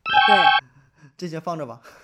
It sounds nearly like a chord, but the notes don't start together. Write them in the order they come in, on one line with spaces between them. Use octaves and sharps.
E6 G6 G#5 G5 C#6